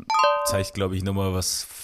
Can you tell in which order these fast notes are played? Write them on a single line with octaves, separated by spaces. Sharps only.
A5 D#6 C6 D5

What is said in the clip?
zeigt, glaube ich, nochmal, was,